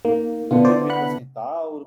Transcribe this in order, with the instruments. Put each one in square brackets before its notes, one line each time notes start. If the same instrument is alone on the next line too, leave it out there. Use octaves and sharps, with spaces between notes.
[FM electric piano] A#3 [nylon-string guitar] D#4
[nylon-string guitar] D3 B3 E4 [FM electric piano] F4
[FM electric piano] C5 D5
F#5 B5 F#6